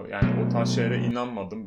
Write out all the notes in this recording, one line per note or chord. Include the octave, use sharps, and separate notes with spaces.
B2 F#3 A3